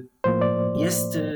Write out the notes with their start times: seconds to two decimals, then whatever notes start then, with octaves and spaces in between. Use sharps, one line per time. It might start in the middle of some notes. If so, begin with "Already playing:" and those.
0.24 A2 F3 A#3 C5
0.41 D5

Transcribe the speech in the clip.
jest